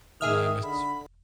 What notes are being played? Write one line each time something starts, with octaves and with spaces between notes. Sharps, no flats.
D#3 G#4 E5 D#6 F6
D3 B5